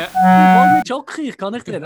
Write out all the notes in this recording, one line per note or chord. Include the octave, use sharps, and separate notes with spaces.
F#3 F#5